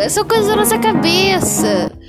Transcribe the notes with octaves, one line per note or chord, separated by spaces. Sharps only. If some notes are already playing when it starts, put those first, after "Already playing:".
Already playing: D#2 C#3 E3
G#1 G#2 E3 B3
A#3
A#3
F#1 E2 C#3 G#3
G#1 G#2 D#3 F#3